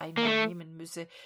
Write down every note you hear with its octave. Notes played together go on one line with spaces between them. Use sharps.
A#3
A3